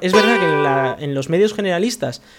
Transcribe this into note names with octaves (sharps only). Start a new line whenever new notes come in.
G4 B4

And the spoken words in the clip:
Es verdad que en, los medios generalistas